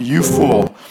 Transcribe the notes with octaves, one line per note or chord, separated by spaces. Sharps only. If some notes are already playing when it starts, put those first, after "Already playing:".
F#1 F2 D3 G3 C4 G#4
G4
G#4